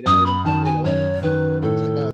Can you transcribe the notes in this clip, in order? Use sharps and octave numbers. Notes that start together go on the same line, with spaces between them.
F#2 D#6
B5
D#3 A5
G#5
F#2 C#5
D#3 B4
A2 A4